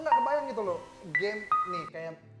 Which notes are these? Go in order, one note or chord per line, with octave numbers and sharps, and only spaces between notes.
A#5
B6
D#6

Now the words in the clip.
nggak kebayang gitu loh game nih kayak